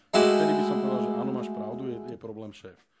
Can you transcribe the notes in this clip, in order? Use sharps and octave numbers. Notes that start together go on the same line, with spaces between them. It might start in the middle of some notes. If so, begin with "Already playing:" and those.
G#3 A3 E4 F#4 G4